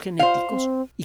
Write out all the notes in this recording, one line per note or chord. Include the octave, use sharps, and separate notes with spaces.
F4 C5 F5
C4